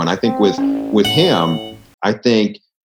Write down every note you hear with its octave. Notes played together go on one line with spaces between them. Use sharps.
C4
A1 C#4
A2 F#5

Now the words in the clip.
And I think with with him, I think